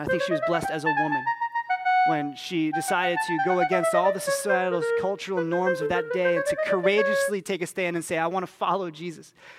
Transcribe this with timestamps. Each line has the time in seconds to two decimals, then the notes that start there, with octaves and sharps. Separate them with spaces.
0.09 C5
0.20 C#5
0.31 D#5
0.42 E5
0.53 F#5
0.64 G5
0.86 A5
0.97 G#5
1.12 A5
1.27 A#5
1.41 A#5
1.55 A#5
1.70 F#5
1.85 F#5
2.73 G5
2.88 F#5
3.03 F#5
3.17 A5
3.28 A5
3.38 G5
3.49 F#5
3.61 F#5
3.72 E5
3.83 E5
3.94 D#5
4.05 D5
4.27 C#5
4.49 C5
4.71 A#4
4.81 A#4
5.37 B4
5.52 C5
5.66 C5
5.81 A4
5.95 A#4
6.10 B4
6.25 C5
6.36 C#5
6.47 D5
6.58 D#5
6.69 D5
6.83 D5
6.98 C#5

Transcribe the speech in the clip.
I think she was blessed as a woman when she decided to go against all the societal, cultural norms of that day and to courageously take a stand and say, I want to follow Jesus.